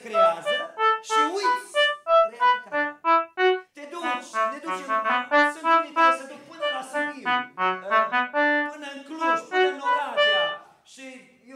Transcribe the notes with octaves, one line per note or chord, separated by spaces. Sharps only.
E5
D5
A4
A4
B4
D5
E5
B4
D4
E4
F#4
B3
A3
F#3
A3
A3
B3
D4
E4
E4
D5
D4
B3
F#3
A3
B3
D4
E4
F#4
B4
D5